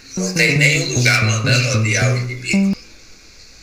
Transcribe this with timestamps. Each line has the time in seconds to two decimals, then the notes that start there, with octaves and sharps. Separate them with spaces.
0.17 F#3
0.36 E3
0.49 C#3
0.56 D3
0.75 C#3
0.96 B2
1.22 A2
1.44 C#3
1.49 B2
1.74 A2
2.02 B2
2.53 G3